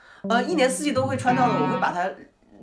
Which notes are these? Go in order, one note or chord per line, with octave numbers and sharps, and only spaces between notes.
G3
F#3
G#2 B2
D3 F#3 B3 C4